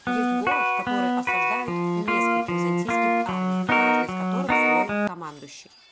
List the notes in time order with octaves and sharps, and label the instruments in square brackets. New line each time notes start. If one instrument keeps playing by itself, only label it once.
[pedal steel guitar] B3
F#4 B4
B3
F#4 B4
F3
A#3 F4
F3
A#3 F4
F#3
B3 D#4 F#4 A#4
F#3
B3 D#4 F#4 A#4
G#3